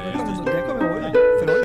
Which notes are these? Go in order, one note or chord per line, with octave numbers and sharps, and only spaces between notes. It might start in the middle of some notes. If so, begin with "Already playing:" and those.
Already playing: G4 C#5
D4
G4 C5
D#4
A4 B4
A4 B4